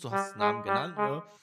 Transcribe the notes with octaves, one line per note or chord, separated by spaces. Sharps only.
G3
G#3
G3
G#3